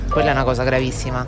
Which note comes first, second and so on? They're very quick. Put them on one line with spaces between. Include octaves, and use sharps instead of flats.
D6 D5 F5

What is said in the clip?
Quella è una cosa gravissima.